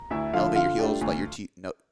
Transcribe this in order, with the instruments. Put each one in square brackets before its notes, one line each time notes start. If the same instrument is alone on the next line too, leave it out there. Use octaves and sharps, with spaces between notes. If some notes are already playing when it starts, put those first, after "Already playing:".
Already playing: [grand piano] A#5
[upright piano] D2 [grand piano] E4 E5
[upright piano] D3 F3 [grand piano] F4 F5
[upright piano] D3 [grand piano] F4 F5
[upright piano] A3 D4 G4
D2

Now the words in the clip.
elevate your heels, let your te- no,